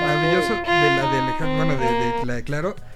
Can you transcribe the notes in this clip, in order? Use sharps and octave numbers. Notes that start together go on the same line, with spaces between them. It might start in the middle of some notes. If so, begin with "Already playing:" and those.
Already playing: F4
F4
D#4
C4
A#3